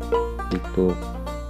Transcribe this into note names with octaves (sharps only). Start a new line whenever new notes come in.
A#4 B5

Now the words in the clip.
えっと、